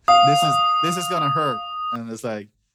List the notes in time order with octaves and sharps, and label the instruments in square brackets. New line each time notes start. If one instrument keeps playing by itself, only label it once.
[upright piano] F5 [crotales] D#6